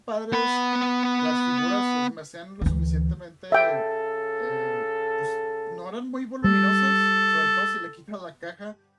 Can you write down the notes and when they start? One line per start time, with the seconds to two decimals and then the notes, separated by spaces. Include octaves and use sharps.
0.32 B3 B5
2.61 D2 E3
3.52 C#3 A4 E5 G5
6.44 G3 A4